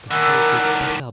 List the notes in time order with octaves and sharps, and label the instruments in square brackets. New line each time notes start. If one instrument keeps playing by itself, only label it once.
[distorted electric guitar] A2 D#3 [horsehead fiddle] A#4 D5 [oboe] F#5 [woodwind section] G#5 B5 E6